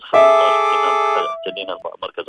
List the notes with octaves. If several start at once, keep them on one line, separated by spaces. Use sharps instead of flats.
G#4 A4 E5 D6